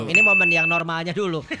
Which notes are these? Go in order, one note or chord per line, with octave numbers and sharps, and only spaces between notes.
E7